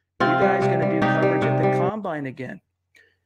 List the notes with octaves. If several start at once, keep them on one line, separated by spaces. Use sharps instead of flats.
C3 C4 F4
G3
C3
G3
C3 D#4 G4
G3
C3
G3